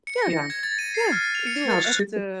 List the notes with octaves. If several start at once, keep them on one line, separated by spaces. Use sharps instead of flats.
C#7
A#6
G#6
A6
D#7
C7
F6
F7
C#7
A6
F#6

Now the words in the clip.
Ja, ja, ik doe Nou, wel echt super.